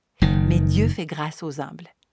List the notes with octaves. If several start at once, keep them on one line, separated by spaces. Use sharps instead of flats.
F#1 D#3